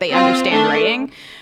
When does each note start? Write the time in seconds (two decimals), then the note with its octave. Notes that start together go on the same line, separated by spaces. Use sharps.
0.12 C4 F4
0.50 A3 D4